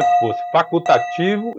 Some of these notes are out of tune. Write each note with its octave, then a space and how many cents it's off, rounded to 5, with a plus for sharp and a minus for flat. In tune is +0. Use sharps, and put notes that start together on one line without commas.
F5 +20
F5 +25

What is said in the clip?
é que fosse facultativo